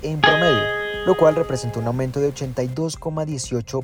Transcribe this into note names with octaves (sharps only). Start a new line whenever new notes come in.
G#4 D#5